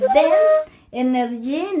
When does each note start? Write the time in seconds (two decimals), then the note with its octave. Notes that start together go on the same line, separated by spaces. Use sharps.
0.02 C5
0.08 G5
0.15 G#5
0.22 D5
0.29 D#5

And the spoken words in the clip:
den energin,